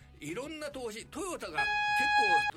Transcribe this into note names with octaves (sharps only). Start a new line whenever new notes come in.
G#5